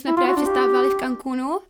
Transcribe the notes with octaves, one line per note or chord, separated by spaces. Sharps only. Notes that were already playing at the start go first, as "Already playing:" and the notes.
E4
F4
F#4
D4
G4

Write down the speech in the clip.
jsme právě přistávali v Cancúnu,